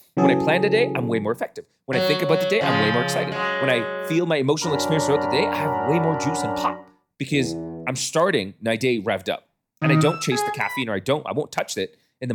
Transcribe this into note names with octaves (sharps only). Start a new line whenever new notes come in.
C#3 E3 F#3 G#4 A4
F#3
F#3
C#3 F3 G#3
F#3 G#3
F#2 F#3 D4 A#4 A#5 B5
E2
D#3
E6
G#4
B5